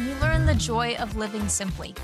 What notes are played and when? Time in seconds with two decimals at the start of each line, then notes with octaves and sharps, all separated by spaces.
0.22 B2
0.34 C3
0.45 F2
0.57 D#3